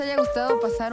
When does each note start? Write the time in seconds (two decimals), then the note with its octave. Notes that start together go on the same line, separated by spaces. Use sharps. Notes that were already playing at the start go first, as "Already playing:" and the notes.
0.18 D5
0.50 A#4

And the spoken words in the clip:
haya gustado pasar